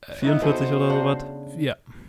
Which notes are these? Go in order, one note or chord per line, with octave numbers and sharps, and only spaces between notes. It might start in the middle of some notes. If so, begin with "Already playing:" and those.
B3 D#4 E4 F#4
B3 F#4 G#4 A4 C5
C#3 D4 F#5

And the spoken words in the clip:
44 äh, oder sowas? Ja.